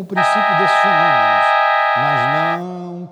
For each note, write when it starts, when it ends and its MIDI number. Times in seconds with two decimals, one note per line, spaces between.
0.17 2.54 75
0.17 2.54 76
0.17 2.54 79
0.17 2.54 80
0.17 2.54 82